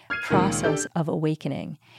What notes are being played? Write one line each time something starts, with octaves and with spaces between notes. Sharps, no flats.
F6 G#6 C7 D#7
C#2 A#2 D#3
D4 G4 A4 G6